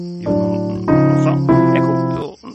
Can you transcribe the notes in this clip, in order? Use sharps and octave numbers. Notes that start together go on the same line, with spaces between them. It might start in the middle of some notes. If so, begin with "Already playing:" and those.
Already playing: F3
A2 F#3 D4
C#3 F3 D#4
C3 F3 E4